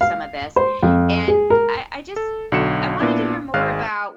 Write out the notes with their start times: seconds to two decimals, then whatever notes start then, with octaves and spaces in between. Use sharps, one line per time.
0.01 F5
0.56 C5
0.83 F2
1.28 G#4
1.50 A#4
2.16 A4
2.52 B1 D3 F#4 C#7 E7
3.00 A#2 B3 D4 E4
3.54 G#1 G#3 F5 F6 F#6